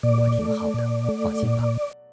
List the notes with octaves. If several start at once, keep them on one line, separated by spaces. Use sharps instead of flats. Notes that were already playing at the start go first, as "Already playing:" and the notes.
A#2 D5
A3
A#2
A3
A#2